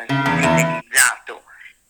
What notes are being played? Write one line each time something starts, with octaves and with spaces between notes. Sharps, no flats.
C#3
E2
E2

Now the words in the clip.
sintetizzato